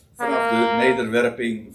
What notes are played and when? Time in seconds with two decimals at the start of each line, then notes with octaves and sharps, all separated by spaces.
0.21 A#3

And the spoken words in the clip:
vanaf de nederwerping